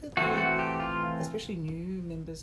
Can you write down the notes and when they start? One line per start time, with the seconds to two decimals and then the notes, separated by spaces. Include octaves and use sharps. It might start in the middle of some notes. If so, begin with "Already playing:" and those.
0.17 E3 A3 C4 F#4
0.38 F#4
0.59 G4
0.80 F4